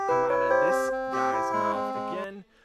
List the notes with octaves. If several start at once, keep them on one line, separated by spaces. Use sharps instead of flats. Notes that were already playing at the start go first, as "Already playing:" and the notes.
Already playing: G4
E4 B4
E4 C#5
G4 C5
C4
C4
G4
E4
G#3
C4
G#3